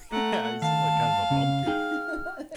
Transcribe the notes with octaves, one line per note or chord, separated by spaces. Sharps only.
A3 F#5 A#5
D#3 F5 A5
C#3 C#4
D#4 G#4 G5 F6